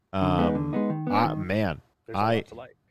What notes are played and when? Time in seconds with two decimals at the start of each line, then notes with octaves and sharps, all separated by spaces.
0.22 D3
0.39 G#3 B3 D#4
0.55 D3
0.73 G#3 B3 D#4
0.90 D#3
1.07 B3 D4
1.24 D#3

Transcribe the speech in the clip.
Um, I, man, There's a I, lot to like.